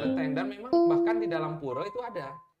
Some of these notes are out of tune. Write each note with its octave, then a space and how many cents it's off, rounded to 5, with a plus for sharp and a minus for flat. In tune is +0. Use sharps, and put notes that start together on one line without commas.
C4 +15
F4 -40
C6 -30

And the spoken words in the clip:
kelenteng. Dan memang bahkan di dalam pura itu ada.